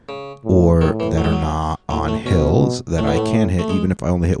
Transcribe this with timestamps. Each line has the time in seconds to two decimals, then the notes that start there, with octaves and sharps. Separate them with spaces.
0.09 C#3
0.45 A2
0.81 A2 D#3
1.00 E3
1.18 F#3
1.24 G#3
1.32 F#3
1.90 A2 F#3
2.08 A3
2.26 B2 C#4
2.98 A2 A3
3.07 B3
3.16 A3
3.59 A3
3.70 G#3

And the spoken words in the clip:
or that are not on hills that I can hit even if I only hit